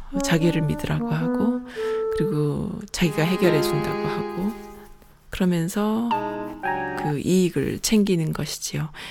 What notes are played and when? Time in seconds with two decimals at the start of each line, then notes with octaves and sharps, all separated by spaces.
0.12 C#4
0.39 D4
0.97 A#3
1.19 B3
1.76 A4
3.02 G#3 G4 G#4
3.44 F4 D#5
6.11 B2 G#3 D#4 E4 A5
6.63 C#2 F#3 D4 G4 G5 G#5 A#5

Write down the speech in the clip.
자기를 믿으라고 하고, 그리고 자기가 해결해 준다고 하고, 그러면서 그 이익을 챙기는 것이지요.